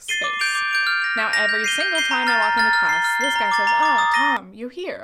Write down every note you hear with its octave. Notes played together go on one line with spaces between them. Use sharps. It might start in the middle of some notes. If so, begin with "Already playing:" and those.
A6 C7 D#7 G7
D6
G6 D7 F7
D6
G6 D7 F7
F6
A#6 F7
F6
A#6 F7
G6
C7 D#7 G7
G6
C7 D#7 G7
A#5
F6 A6
A#5
F6 A6
F6
C7 G7
F6
C7 G7
A#5
D6 A6
A#5
D6 A6
D#6
A#6 D#7 G7